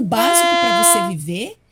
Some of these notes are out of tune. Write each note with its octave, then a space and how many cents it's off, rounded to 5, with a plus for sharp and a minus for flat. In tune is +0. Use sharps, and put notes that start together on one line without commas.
F4 -30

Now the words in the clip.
básico para você viver,